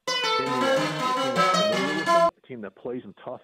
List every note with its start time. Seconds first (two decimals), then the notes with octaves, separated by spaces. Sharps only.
0.07 B4
0.23 A4
0.46 B3
0.61 C4
0.76 D3
1.00 B3
1.16 C4
1.36 F3
1.54 D#5
1.72 F#3
2.06 E4